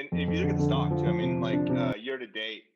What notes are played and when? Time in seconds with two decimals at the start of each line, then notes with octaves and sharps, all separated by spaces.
0.12 F2
0.28 F2
0.44 D3
0.59 D3
0.75 D3
0.91 F3
1.07 F3
1.22 C3
1.38 C3
1.53 D4
1.70 C3